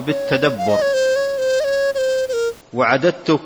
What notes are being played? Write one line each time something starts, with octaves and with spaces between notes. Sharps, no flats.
C#5
F5
D#5
C#5
C5
C#5
C5
D#5
C#5
C#5
C5
C5
A#4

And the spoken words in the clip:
بالتدبر. وعددت